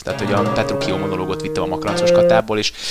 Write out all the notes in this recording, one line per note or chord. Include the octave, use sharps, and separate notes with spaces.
C#3
A#2
G#2
A#2
C#3
D#3
F3